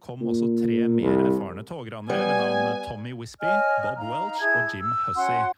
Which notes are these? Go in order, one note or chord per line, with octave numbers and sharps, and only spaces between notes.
A#2
C2
G3 B3 G#5
C#5 D#5 G#5 F6
D#4 F5 A#5
E4 G#4 A5 G#6
E6
C#4 F#4 F#5 C6